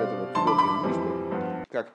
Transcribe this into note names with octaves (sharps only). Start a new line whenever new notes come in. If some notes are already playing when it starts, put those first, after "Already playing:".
Already playing: B2 G3 C4 D5 F5
G2 D3 F3 A5 C6
B5 D6
B5 D6
F2 E3 G3 C4
G2 F3 B3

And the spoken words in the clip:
это вот цдока и мишпат как